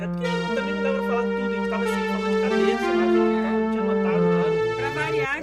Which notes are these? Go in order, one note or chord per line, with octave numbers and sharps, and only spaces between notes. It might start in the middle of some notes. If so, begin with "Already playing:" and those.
Already playing: F3
A#4
A3
G3
A4
A4
A3 G4
A#3
F4
A3
A4
G3
F3
E3
A#2
A#2
C#3
C#3